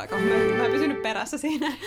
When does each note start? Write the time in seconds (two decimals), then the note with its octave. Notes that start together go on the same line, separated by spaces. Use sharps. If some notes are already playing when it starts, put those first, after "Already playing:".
0.14 A2 F#3 A3 G4 A4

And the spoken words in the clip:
ajan. Mä, mä en pysynyt perässä siinä.